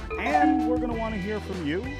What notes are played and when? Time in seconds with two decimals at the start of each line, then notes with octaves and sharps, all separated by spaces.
0.11 A4
0.18 G#4
0.26 F5
0.34 F#5
0.42 D#4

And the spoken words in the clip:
And we're going to want to hear from you